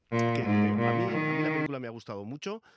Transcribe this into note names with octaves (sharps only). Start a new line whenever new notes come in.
A#2
G#2
A#2
D#3